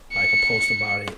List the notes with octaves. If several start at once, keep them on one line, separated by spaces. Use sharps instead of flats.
C#7